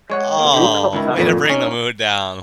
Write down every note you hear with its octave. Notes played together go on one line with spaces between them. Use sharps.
G#3 C#5 F#5
A#3
D3 G4
C#2 D#3 E4
A1 F2 A#2
C#4 D#4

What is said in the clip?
oh, that. way to bring the mood down.